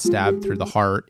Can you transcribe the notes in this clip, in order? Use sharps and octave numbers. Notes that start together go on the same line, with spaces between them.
G#3 F4
G4
G4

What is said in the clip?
stabbed through the heart